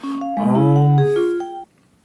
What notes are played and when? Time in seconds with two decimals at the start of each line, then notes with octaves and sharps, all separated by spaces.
0.03 C#4
0.21 F5
0.37 G#3
0.55 E4
0.76 F#5
0.98 G#4
1.16 F4
1.40 G5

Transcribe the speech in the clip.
Um,